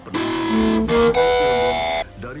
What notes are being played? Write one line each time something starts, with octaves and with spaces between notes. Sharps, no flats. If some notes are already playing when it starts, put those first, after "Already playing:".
E4 F#4
A3
D#2 A#3 A#4
B4 E5 F#5